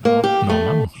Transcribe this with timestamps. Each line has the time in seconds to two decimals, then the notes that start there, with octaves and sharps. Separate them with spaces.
0.05 A#3
0.24 G4
0.50 A3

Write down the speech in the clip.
¿no? No amamos.